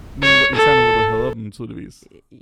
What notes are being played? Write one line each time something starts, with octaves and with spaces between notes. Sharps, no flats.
C#5
A4